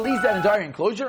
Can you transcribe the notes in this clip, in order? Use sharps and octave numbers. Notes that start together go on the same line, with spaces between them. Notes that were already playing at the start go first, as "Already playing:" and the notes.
F#5
E6
F#6
G#5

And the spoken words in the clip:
least that entire enclosure enclosure.